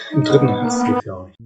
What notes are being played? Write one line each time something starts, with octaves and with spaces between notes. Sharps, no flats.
D#4
B3
A#3
B3
B3